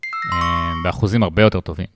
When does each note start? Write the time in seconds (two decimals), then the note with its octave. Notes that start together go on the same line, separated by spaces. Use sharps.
0.03 C7
0.13 E6
0.22 A#6
0.32 C6
0.41 C#6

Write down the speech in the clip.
אה, באחוזים הרבה יותר טובים.